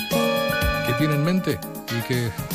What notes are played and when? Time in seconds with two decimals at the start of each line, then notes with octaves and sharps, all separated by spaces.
0.13 A#3 C#4 C#5 D5
0.53 F#6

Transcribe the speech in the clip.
que tiene en mente y que